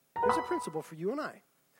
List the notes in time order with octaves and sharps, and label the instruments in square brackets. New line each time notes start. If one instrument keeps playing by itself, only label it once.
[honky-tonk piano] A#5
B4
B5